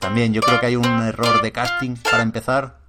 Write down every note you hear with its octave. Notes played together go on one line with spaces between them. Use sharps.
C4
D5
F4
C4
F4 D5
F4
A4 F5 A5